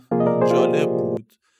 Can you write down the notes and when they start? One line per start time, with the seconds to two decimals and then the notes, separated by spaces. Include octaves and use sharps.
0.11 C3 F3 A#3 F4 G#4
0.20 D#5
0.26 A#4 D5
0.41 G#4 C5
0.51 F4
0.57 G4